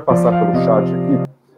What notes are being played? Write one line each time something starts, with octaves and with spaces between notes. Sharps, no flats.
F3 D5
F5
C3 D#5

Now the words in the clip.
passar pelo chat aqui.